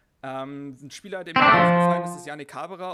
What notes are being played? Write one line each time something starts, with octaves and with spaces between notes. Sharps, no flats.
C4
D4
A3
F3